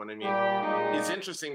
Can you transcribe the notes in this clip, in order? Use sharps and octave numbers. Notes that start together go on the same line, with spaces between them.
A#2 G3 G4
A#2 G#3 D#4